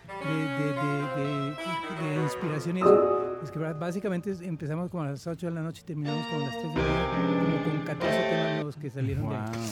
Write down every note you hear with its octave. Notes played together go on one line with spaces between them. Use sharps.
G3
C#4
F4
C4
E5
E4
D#3
F#3
B2
F2
F#4 G#4 D5 D#5 D#6 E6
A#3 A#5
C2 C3 G4 A#4 D#5 G#5
F3 G#3 C#4 D4 B4
E3
A3 G4 C5 C#5 D#5 E5